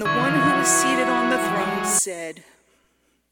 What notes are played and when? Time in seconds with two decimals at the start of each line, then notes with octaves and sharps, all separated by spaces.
0.05 D3 E3 C#6 E6 G#6
0.21 D#3 F3
0.35 E3 F#3
1.42 G#3
1.50 G3
1.57 F#3 G#3